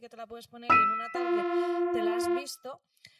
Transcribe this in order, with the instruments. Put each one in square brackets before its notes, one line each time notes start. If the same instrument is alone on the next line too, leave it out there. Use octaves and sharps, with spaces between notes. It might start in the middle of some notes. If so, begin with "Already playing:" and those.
[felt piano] E6 B6 D#7
[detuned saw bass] F4